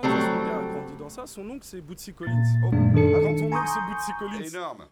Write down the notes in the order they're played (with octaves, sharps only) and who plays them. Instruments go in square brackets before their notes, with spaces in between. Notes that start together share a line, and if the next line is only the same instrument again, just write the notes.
[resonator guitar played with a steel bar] F#3 G3 A3 C4
[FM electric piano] A#2 A6
F#2 A#2 D#3 G#3 D4
D#3 D4 A4 C#7
G#5 A#5 C6 C#6 D#6 G6